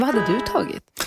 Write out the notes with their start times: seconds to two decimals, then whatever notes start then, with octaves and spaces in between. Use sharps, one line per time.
0.08 D#4
0.14 G#3 E4 G#4